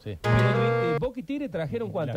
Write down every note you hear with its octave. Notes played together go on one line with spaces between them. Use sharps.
A#2 G#3
B2
A#3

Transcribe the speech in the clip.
sí. Pero eh, Boca y Tigre trajeron cuántas.